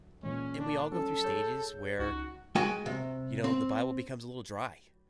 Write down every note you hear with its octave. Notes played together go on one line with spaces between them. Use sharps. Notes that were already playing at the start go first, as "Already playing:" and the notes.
A#2 E3 G#3 C#4
D4
F#3 C#4 A4
G#4 C#5 G6
C#2 D#4 F#4
G#3 F#4 G5 G#5
C3
C4